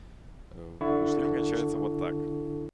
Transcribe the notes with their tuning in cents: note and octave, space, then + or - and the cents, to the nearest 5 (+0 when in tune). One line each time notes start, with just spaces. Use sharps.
D3 +0 E4 +20 C#6 +20